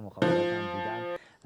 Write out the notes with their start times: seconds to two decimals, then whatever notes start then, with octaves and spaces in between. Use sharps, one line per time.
0.22 F3